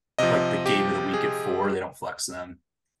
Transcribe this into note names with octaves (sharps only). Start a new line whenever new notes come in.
C3 F3 D#5
G4
G#4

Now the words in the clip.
like the game of the week at four. They don't flex them.